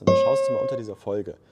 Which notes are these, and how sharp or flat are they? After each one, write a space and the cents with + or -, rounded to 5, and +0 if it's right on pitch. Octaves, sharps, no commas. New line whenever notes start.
C#5 -45